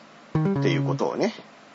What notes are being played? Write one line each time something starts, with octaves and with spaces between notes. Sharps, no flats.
D#3
G3
C#3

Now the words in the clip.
ていうことをね、